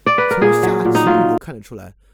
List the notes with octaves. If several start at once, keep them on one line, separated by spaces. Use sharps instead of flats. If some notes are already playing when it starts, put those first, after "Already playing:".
D5
B4
A#4
A#2 G#4
F#3
A#2
D#4
F#3 F4